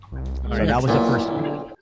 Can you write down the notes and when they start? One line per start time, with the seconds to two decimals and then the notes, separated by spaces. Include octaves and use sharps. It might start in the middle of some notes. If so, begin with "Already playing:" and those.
0.12 C2
0.48 G#3
0.88 B1 A#2 A#3 E4
1.32 D3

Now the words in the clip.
So right. that was the first one.